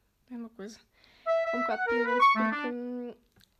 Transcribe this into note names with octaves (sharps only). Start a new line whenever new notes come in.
E5
E5
F#5
A#4
B4
C#6
A3
D4